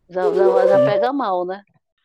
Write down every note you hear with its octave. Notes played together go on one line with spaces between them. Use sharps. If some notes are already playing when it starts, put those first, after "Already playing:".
G#4
F#4
B4
C5
D5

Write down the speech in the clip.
Já, já, já Hum. pega mal, né?